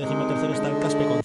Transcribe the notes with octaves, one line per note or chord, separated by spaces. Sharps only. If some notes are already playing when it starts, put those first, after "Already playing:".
Already playing: C3 D#3 G#3 D#4
D3 F3 G#3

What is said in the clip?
decimotercero está el Caspe con